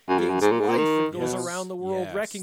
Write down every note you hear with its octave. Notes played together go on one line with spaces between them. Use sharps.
F#2
F2
F#2
G#2
A#2
G#2
A#2
D#3
B2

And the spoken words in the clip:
gains life and goes Yes, around the world yes, wrecking.